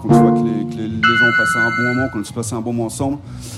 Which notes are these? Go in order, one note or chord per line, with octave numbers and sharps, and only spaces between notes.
D3 A#3 F4
E6 F#6 C7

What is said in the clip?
quand tu vois que les, que les, les gens ont passé un bon moment, qu'on se passe un bon moment ensemble.